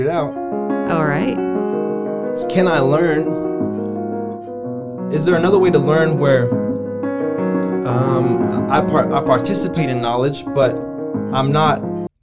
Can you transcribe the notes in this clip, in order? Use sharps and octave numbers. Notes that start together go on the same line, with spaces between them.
C#4
F4
G#3
C#4
F#3
F#4
C#4
F#4
G#3
D#3
D#3
D#3
B3
F4
B3
F3
D#3
F#4
D#4
F#4
G#2
A#3
F4
A#3
F4
B3
B2
B2
F#3
C#4
A#2
F#3
F3
B3
F#4
B3
B3
G#2
G#2
B3
C#4
D#3
F#3
C#4
F#4
A#2
F3
F#4
G#2
G#2
F#3
D#3
D#3
C#4
C#4
C#4
F4
F4
F4
F4
C#4
D#3
D#3
D#3
G#2
G#2
G#2
G#2
F3